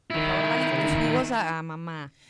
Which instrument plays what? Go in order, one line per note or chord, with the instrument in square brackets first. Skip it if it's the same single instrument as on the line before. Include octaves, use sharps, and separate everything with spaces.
[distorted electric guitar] D#3 E4